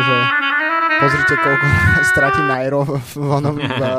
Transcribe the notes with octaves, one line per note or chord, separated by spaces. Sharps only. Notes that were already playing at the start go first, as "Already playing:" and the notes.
Already playing: C#4
D4
C#4
D4
D#4
E4
E4
D#4
E4
F4
F#4
F4
E4
F4
F#4
F#4
G4